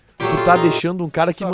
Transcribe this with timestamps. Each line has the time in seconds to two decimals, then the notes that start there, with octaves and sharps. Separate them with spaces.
0.20 A#2 F#3 A3 G4
0.37 F4
0.55 D#4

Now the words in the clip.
Tu tá deixando um cara que Sabia.